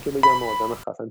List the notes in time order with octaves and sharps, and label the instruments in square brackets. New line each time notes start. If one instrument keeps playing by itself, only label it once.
[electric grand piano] B5